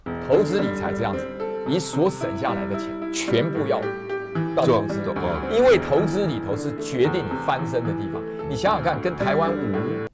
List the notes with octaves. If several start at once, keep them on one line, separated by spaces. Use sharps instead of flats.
E1
D3
G3
G3
C4
A4
C3
C3
E4
G3
E4
E4
G3
A2
G4
G4
E3
E3
G3
D2
C4
E1
E3
E3
D3
A3
E2
C3
E3
E3
A3
A4
D2
D2
G3
D3
A2